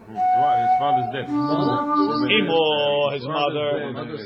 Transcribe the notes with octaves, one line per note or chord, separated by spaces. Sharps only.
F#5
D4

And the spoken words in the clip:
His wife- His father's dead. Imo, his His mother.